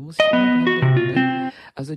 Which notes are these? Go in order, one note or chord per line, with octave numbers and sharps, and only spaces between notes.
D#5
B3
F#4
C3
F4
C4